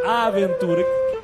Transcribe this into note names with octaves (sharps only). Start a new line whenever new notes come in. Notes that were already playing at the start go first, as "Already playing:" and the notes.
Already playing: B4
D#5
D5
C#5
C5
B4
C5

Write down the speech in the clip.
a aventura. Que,